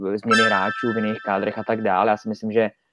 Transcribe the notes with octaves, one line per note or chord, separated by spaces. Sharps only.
E6 G6 A6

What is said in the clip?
změny hráčů v jiných kádrech a tak dále. Já si myslím, že